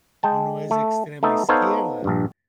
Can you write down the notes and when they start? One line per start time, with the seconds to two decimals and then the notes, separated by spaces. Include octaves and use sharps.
0.23 G#3 G5 A5
0.71 A3
1.23 A3 B3 D#4 A4
1.49 B3 D#4 A4 C5 C#5 F5
2.04 A#1 G2